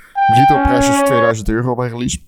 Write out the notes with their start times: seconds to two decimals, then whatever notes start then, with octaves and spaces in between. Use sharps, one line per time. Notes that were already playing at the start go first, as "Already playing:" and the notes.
0.16 G5
0.53 C#4
0.98 C#5